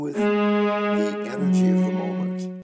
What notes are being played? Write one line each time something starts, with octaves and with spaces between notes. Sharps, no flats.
G#3
F#3